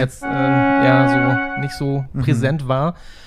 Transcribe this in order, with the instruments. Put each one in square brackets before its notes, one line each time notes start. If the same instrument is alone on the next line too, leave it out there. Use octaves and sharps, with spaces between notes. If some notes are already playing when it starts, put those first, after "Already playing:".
[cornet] C#4 [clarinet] F#5